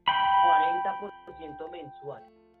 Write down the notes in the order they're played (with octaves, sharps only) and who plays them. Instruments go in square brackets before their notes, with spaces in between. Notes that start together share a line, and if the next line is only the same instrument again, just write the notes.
[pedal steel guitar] G5 B5